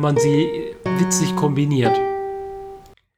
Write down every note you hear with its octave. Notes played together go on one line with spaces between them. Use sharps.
A#4
F#3
G4